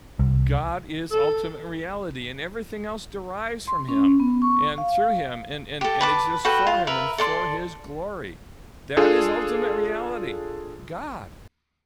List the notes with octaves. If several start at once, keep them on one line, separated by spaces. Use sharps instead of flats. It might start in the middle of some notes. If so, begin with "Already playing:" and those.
C2
A4
C6
C#4
B3
C#6
F5
G4 A4
B4 A5 D6
F#4 A4 B4 G5
F4
A#4 B4 E5
A4 D5 C6
D4 F4 G#4 A4